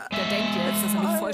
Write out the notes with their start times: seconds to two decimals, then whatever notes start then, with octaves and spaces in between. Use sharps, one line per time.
0.12 G#3 E5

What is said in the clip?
Der denkt jetzt, dass er mich voll.